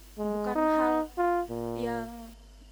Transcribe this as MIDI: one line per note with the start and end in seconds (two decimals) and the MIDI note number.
0.18 0.55 56
0.56 1.01 63
1.18 1.42 65
1.49 2.03 46